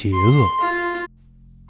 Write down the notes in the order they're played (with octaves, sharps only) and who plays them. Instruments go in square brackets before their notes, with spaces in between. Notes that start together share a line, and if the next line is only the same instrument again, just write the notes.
[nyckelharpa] C6
F4